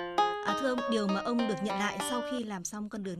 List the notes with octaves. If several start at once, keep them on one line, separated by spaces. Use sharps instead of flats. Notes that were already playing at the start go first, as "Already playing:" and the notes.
Already playing: F3
G#4
D#4
C#5
D#4
C4
G3
D4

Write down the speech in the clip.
À, thưa ông, điều mà ông được nhận lại sau khi làm xong con đường